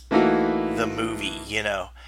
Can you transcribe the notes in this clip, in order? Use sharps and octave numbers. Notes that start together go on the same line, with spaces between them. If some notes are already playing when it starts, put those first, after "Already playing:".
E3 A3 A#3 D#4 E4 F#4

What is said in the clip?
the movie. You know,